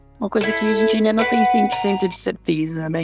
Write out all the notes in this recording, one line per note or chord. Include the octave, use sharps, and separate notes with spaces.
E4 A4
B4 F#5
A#5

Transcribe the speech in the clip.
uma coisa que a gente ainda não tem 100% de certeza, né?